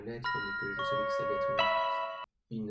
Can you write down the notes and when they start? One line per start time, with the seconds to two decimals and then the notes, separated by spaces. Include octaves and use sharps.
0.24 B5 F6 A#6
0.79 C#5 C#6
1.59 E5 B5